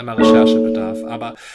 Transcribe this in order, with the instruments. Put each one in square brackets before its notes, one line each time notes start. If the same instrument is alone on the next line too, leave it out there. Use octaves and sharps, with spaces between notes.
[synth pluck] A#3 D#4 A4 C#5